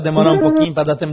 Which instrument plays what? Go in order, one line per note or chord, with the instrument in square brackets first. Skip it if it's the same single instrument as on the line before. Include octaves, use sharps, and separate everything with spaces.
[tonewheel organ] G#3
E4
G4
D#4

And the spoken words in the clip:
demorar um pouquinho, para dar tempo